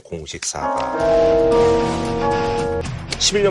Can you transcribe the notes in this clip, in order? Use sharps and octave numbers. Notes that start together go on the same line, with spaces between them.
C4 C#4 D#4
D#3 E3
A#3
C#4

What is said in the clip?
공식 사과 11년